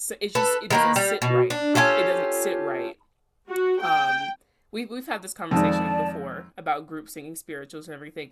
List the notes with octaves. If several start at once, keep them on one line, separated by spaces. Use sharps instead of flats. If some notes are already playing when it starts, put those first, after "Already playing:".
A4 B4
D#3 A#3 B4
G3
B2
D4
C#4 F4 G4 A4
F#4
G5
F2 D#3 G#3 D5 A5